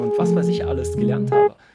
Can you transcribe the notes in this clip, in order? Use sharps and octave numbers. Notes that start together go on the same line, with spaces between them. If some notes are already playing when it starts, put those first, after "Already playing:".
Already playing: G#4
F3 A3
E2
C3 G#3
G#4